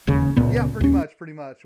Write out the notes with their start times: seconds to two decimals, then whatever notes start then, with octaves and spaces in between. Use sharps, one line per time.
0.07 E1 D#2 C#3
0.36 C#2 A#2 B3
0.81 D#2 C#4